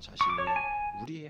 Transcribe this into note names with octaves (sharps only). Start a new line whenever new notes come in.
C#6
D6
C#5
A5
G#5